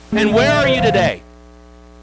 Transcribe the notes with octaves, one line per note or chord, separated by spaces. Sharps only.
A3 C#4 G#4
A#1 D#2 E5
E5
C#3 F3 C5
E1 D#3 F#3 F5
A2